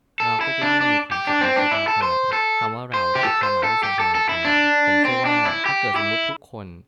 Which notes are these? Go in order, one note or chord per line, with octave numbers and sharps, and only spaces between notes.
A4
E4
D4
D4
G4
D4
C4
D4
E4
A4
C5
A4
C5
G4
A4
C5
A4
G4
A4
A4
E4
D4
C4
D4
E4
G4
E4